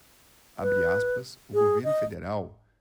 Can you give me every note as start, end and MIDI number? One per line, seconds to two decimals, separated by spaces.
0.62 1.17 71
1.54 1.78 68
1.84 2.05 75